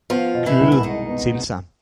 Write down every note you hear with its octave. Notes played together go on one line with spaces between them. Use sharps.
F3 B3 F4
B2
E3 E4
C2
E4
D#3 G#3 D#4
B3